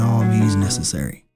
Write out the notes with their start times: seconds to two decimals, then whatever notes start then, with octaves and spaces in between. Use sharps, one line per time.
0.01 G2
0.21 F#3
0.40 D3
0.62 B2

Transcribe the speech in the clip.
all means necessary.